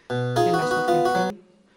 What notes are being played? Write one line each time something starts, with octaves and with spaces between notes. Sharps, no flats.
B2
D#4 F4 G#4
F#4
B3
F#4
B3 F4
F#4
F#3